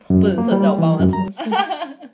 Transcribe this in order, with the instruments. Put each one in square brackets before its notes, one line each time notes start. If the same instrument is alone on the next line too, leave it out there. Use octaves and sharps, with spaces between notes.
[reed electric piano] F#2
A#3
G3
E3
F#2
A#5